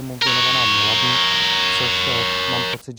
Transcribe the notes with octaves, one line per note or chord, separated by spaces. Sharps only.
A#4 C#5